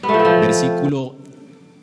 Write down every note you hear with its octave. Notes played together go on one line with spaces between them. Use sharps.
B3
A3
F3
C4
F3